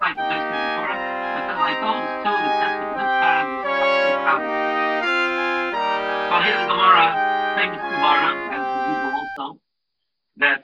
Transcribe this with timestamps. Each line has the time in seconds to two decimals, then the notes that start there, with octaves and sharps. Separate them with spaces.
0.16 A#3 D#4 G4 G5
0.51 G#5
0.86 G3 C4 F4 A#5
1.21 G#5
1.55 C4 D#4 G4 A#5
1.90 G#5
2.24 G#3 D#4 G4 G#5
2.94 C4 G4 G5
3.63 G3 C#4 F4 C#5
4.34 A#3 D#4 G4
4.68 D#5
5.02 C4 F4 F5
5.36 G#5
5.72 G3 A#3 D#4 G4 A#5
6.06 G#5
6.40 G3 A#3 F4 G5
6.75 F5
7.10 G#3 D#4 G4 G5
7.79 G#3 C#4 F4 G#5
8.49 C4 G4 G5